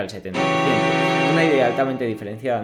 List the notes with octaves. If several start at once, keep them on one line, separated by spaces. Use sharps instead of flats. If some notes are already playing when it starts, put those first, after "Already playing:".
C#3 E3 F#3 G4 C#5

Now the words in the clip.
del 70%. Una idea altamente diferenciada